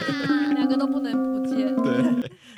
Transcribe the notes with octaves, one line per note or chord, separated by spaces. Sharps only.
C#4
D4
C#4
C4
C#4
C4
C#4
C4
C4
A#3
B3